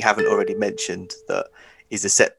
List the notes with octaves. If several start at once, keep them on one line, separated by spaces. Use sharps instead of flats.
A4 A6